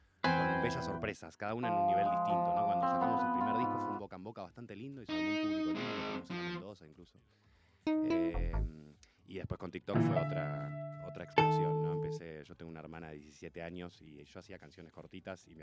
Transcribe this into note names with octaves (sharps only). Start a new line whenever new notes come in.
E2 C4 B4 C5 G5 G#5
F3
G#4
G#3
F3
D6
C4
B3
B4
F4
G#2
D#4
G#3 C4
F3
D#4
E4
E1
G#1
A#2 D3 E3
E5
D#3 A4